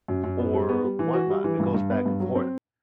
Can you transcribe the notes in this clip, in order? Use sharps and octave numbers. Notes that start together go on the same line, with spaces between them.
F#2
F#2
B3
G3
B3
G3
E3
F#4
G3
E3
G2
G2
B3
G2
F#3
C4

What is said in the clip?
or whatnot. It goes back and forth.